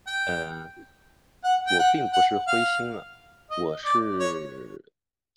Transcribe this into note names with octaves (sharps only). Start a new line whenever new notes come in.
G5
F#5
G5
F#5
F#5
F5
D#5
D5
C#5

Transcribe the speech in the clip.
嗯，我并不是灰心了，我是